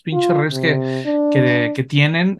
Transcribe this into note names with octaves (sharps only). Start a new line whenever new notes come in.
F4
C3
D4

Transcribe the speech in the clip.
pinches riffs que, que, que tienen.